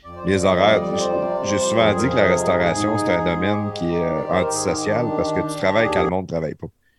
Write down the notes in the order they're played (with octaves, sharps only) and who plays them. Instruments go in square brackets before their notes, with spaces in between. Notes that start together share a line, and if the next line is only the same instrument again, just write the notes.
[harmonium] F2 D5
C5
F2 D5
F2 D#5
G3 D5
F2 D5
G3 C5
C3 D5
G3
C5
F2
F2 G#4
F2 A#4
G#4
C3
D#4
G#2
G#2
D#4
G#2
G#3
G#2 G4
G#3
D#4
D#3
D5
D#3 C5
A#4
G#2
G#4
D#3 G4
D4
D#3
D4
D4
D4
G4
D#2 G#4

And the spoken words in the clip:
les horaires. J'ai souvent dit que la restauration, c'est un domaine qui est euh, antisocial parce que tu travailles quand le monde ne travaille pas.